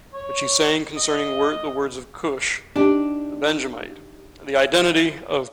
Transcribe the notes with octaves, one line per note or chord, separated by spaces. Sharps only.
C#5
D#5
D4 D#4 G4